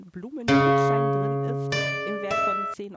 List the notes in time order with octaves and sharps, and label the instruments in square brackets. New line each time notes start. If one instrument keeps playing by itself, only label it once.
[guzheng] C#3
D5
E5